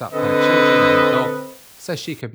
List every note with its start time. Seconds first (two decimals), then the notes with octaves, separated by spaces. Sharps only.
0.13 D3 C4 A4 B4 D#5